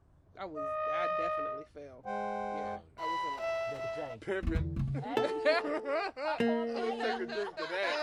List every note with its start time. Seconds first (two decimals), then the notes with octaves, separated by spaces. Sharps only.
0.57 D#5
2.06 G#3 C5 F#5 G5
3.00 B5
3.41 E5
3.79 E5
4.43 B3 E4
4.55 E2 D3
4.76 C#3 C#4
4.87 C#3
5.17 A4
6.40 A#3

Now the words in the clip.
I was, I definitely fell. Yeah, Oh. I was in love. The jank. Pimping. Hey, Let's take a drink to that.